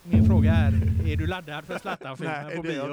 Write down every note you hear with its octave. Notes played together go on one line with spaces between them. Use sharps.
E1 F#2 A2 A3